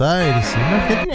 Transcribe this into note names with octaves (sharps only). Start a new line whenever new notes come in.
G#4 F5
G#2 C#4
G3 C#4 D4 E4 G#4
F3 B3 F4
F3 A3 E4 D5 D#5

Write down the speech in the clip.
Aires y en Argentina